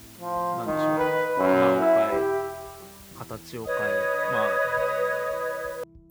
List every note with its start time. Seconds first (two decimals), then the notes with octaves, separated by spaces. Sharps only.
0.21 F3
0.67 D#3
0.98 B4
1.38 F#2
1.80 E4
2.11 G4
3.65 B4 C#5 D#5 D#6